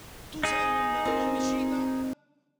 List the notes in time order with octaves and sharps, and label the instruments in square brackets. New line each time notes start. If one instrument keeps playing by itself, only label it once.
[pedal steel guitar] D#4 G#4
[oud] C4 F4 A#4